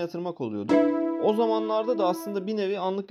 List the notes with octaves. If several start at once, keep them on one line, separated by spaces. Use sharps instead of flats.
D4 E4 B4 E5